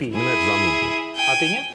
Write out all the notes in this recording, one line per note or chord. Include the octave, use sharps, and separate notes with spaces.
E4 G#4
G5 G#5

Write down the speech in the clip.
Минаев занудный. А ты нет?